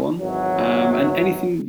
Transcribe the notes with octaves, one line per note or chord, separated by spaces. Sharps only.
G#1 E3 F#3